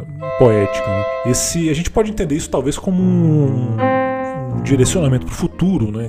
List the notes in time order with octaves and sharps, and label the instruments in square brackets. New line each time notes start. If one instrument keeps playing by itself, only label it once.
[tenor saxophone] C5 [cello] E5
[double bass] A#1
A2
C4
A#1
E2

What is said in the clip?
poética. Né? Esse, a gente pode entender isso talvez como um, um direcionamento para o futuro, né?